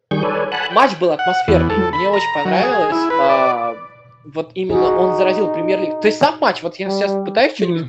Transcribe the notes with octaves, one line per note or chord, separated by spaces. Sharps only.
D#3 G3 G#4 C#6 G6
A4 B4 C#5 D5 G#5
F#5 G#5 A5 B5 F#6
G5
F#5
E2
A4
B5
A#5
F#3
G#4
E4
B4
D5
D#4 F#4 G#4
G3